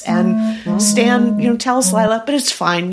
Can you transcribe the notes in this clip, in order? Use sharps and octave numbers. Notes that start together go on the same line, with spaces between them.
A3
G#3
F#3